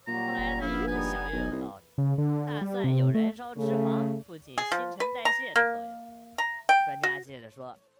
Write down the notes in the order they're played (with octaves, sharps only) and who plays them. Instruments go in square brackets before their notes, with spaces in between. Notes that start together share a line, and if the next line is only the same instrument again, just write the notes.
[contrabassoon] A#2 [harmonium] F#3 G3 [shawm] A#5
[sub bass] F#1
[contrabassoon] A#1 [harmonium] B3 F5 [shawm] E4
[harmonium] G3 B3 D#4 [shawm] G#5
[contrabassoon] B1 [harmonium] D#4
[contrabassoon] C2
[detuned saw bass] C#3
D3
G3
C3
A3
[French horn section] C#3 A3
[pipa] G#4
F3
B4
A#5
A#3
A#5
G5
F#4